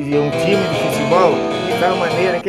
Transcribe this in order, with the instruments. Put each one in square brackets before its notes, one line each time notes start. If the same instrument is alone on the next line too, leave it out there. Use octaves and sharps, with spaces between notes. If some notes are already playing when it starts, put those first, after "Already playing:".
Already playing: [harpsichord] E4
D2
C3 E3
D2 A#3 A#4
C3 F3 G#3
G#2 A3 A4
E3 G3
E2
C#3 F#3
D#2 A#3 A#4
D#3 G#3
D2 A#3 A#4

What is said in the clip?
de um time de futebol de tal maneira que